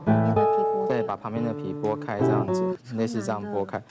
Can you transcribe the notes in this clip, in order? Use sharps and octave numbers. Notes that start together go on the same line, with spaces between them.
A2 E3 E4 C#5 D5 G5
A4 D5 D#5 F#5 G#5
D3
B2 D3 C#4 E4 G4
F#3